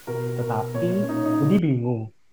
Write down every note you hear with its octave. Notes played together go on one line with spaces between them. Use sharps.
B2 A#4
A#4
A#2 C#5
C#5
C#4
D#4
D#4
B2